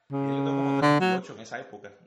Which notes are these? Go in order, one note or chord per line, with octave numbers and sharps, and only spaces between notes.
C#3
D3
F#3